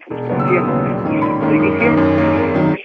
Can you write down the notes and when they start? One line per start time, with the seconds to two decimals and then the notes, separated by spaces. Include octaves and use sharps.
0.10 E1
0.29 D#2 C#3 F#3 B3
0.39 E6
0.47 E1 D#6
0.67 D#2 C#3 F#3 B3
0.85 A#1
1.04 G#2 D#3 A#3 C#4
1.22 A#1 B5
1.41 G#2 D#3 A#3 C#4
1.59 F#2
1.79 D#3 A#3 C#4
1.97 F#2
2.15 D#3 A#3 C#4
2.34 G#1
2.54 D#3 F#3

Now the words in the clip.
frustración y sin prohibición. Es